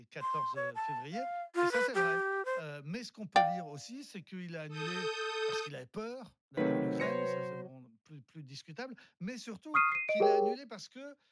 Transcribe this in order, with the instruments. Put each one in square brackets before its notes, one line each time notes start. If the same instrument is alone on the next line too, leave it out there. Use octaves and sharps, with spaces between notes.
[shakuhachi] C6
C#5
A5
F5
F4
B4
G4
C5
[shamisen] D5 F5 G5
[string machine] A4 D#6 G6
[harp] C3 F#3 [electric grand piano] D#3 A3 C4 [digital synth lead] B4
[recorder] C5 [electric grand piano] C#5 A#6 C#7
[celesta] C#6 D#6 F6 C7 D#7
C7 D#7
D#5 D7
G4 G#4 A#4 C#5 G5